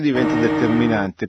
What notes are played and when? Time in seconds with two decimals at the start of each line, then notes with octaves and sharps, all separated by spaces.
0.15 A1 D2 D4 D#4 A#4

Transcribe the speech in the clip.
diventa determinante